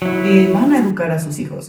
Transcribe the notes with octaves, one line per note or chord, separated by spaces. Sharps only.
F#3 E4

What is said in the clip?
eh, van a educar a sus hijos.